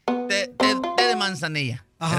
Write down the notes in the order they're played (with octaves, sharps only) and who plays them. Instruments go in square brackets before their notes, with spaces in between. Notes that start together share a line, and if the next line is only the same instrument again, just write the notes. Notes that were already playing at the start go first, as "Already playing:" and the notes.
[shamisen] B3
C4 C5
F4
F#4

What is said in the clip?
Té, té- té de manzanilla.